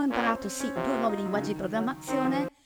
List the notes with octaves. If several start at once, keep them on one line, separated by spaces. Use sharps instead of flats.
A#2 C#4
C4
C#4
C4
C#4
C3 F4
F4
D#4
F4
F#3
C#3
D#3
F#3
D#3 C4
F3
C4